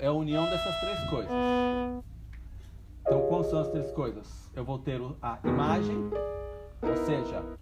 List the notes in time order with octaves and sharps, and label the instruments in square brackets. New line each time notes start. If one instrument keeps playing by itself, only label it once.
[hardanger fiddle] E5
B3
[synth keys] F4 G4 G#4 C#5 D#5 F5
[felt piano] E2 B2 D#3
G#2 G#3
G#4 D5
B3 D#4 E4 A#4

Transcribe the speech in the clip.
é a união dessas três coisas. Então, quais são as três coisas? Eu vou ter a imagem, ou seja,